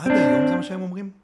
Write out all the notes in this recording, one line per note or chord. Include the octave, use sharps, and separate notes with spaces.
C4 D4